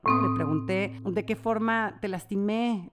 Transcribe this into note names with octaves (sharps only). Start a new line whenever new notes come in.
A2 C4 D#6